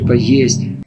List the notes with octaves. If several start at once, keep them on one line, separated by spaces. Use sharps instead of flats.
A2 C#3 F#3 G3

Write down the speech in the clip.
поесть.